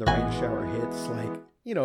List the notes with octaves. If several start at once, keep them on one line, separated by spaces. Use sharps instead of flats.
A1 A#2 E3 G#3 B3 F#4 G#5